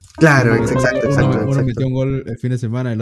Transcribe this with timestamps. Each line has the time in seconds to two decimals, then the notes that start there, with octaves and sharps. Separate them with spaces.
0.18 D#4
0.51 C#2 B2 F#3 G#4
0.59 A#4
0.67 B4
0.76 C5
0.84 D#5
0.95 D5
1.05 C#5
1.16 G#2 E3 G3 C5